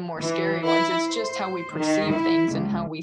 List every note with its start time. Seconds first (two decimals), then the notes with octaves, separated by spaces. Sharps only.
0.19 E3
0.65 E4
1.07 C5
1.76 D#3
2.13 E4
2.53 C#2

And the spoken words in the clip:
more scary ones. It's just how we perceive things and how we